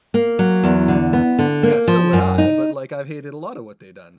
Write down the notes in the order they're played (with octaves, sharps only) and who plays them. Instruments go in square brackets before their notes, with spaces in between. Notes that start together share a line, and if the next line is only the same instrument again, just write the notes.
[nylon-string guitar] A#3
F#3
E2
D3
B3
D3
A#3
F3
F#2
D#4